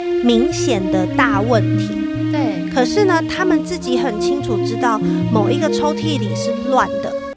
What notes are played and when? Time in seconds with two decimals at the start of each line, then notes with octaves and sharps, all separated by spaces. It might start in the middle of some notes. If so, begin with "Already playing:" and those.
Already playing: F4
0.10 A#1
0.31 A#1
0.51 A#2
0.72 A#1 D#4
0.92 A#2
1.03 C#4
1.13 A#1
1.33 A#2 D#4
1.53 A#2
1.74 G#3
1.95 C#4
2.15 A#2
2.36 C#4
2.56 F3
2.77 A#3
2.97 A#2
3.17 A#3
3.38 F3
3.58 F3
3.78 C#4 F4
3.99 F3
4.20 A#3
4.40 A#2
4.60 C#4
4.81 C#4
5.01 F3 D#4
5.22 A#2
5.32 F4
5.43 G#3
5.62 G#3 A#4
5.83 G#3
5.93 A#4
6.03 A#2
6.23 G#3 C#5
6.44 G#3
6.54 C#5
6.65 C#4
6.85 A#3
7.06 C#4